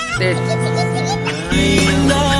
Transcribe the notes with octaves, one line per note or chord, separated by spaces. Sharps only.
B2 E3 F3 A4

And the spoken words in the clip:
te.